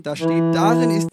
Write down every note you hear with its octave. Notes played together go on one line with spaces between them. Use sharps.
E3